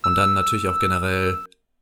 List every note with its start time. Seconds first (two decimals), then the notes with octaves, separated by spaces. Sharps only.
0.04 E6